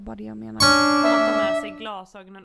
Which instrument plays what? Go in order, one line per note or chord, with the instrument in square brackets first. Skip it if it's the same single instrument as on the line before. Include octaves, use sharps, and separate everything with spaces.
[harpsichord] C#4 C#6 [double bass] D4
[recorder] E5